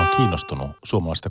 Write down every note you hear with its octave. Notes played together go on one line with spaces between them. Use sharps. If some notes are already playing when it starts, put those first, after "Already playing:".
Already playing: G4